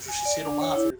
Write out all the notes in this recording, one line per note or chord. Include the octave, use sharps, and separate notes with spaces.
G#5
D5
D4
C#5
E4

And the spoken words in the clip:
justiceiro máfia,